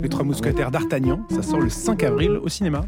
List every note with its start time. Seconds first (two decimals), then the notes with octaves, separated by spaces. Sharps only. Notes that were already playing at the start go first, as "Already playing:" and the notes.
Already playing: E3
0.52 F4
0.78 E4
1.04 F4
1.30 F#3 E4
1.46 F3 D#4
1.56 E4
1.83 F4
1.88 F3
1.98 A4
2.08 E3 G#4
2.22 G#4
2.29 D3